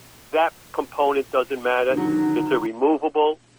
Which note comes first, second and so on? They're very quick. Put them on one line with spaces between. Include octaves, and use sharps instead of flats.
D#3 D3 F#3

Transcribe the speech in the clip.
that component doesn't matter. It's a removable.